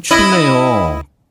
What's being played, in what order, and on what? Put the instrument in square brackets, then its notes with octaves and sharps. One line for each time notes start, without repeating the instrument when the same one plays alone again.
[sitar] E4 D#5